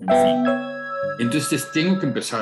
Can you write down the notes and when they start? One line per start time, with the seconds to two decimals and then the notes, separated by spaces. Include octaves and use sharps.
0.08 B3 E5 G5
0.45 C#5 E6 G#6